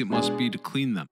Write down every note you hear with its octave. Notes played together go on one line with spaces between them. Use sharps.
B2 G#3 D4 G#4